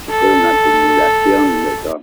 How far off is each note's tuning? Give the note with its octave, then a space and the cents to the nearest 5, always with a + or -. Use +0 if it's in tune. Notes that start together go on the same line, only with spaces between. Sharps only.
A4 -5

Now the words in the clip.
si fuera una acumulación de todas